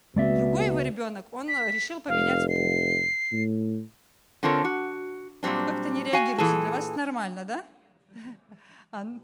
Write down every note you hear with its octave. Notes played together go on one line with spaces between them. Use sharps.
C#2 B2 G#3 A#3 C4 D5 E5
B6
F1 F5
C7
A2
D3 C4 F4 A4 A#4 C#5
F#4
A#2 F#3 G3 C4 D4
F#4 F5 G5 G#5
A#2 E3 G#4 A4